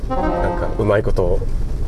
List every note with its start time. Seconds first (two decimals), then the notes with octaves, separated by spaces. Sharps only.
0.10 C4
0.16 F#3
0.22 D#4
0.28 F3